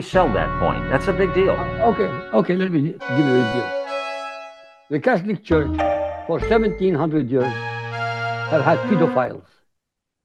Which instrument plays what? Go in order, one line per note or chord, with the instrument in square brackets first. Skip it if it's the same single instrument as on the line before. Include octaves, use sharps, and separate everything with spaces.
[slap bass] D#1 A#1 C#3 [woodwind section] C#4 F#4
[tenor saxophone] C#4 [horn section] B4 F#5
[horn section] E5 G#5
[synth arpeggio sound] E2 D#4
D5 D#5 F5 G5 A5
G#1 A4 C7
[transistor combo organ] A#2 [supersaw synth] G#5
[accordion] F5 [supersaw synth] F6
[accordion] C5
[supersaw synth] B3